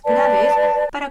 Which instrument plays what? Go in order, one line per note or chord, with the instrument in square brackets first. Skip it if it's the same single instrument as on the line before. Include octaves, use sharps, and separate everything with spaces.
[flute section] B4 D5 A5